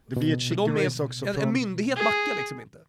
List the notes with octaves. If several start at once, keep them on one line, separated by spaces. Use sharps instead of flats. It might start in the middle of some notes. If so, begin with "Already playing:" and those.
B2
G#4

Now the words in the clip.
Det blir ett chicken är- race också en, en från, myndighet backar liksom inte.